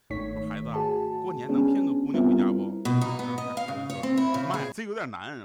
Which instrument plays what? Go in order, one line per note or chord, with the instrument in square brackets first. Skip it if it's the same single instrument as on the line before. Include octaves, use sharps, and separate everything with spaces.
[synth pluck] G1 G#2 D#3 A3 C#5 B6
F#4 G#4 A5
G#3 B3 C#4 D4 G#4
G3 B3 C4 E4 F4 A#4
[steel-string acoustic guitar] B2
D#4
B3
D#5
F5
C#3
C#5
C4
E4
C#3
G#4